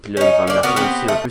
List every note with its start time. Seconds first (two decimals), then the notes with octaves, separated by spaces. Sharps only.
0.17 C#4 D#4
0.47 A#3 D5
0.63 B3 F#4 A#4
0.76 B3 C4 G4
1.08 A3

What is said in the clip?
puis là, il va en apprendre aussi un peu